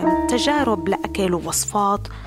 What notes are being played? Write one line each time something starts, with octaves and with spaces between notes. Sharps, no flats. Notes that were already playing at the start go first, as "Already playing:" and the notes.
D#4 E4 A#5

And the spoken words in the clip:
تجارب لأكل ووصفات